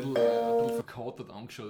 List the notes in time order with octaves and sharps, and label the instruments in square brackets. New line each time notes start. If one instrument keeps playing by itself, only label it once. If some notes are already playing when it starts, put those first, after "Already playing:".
[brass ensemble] A#3 [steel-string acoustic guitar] A#4 G5 [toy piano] D5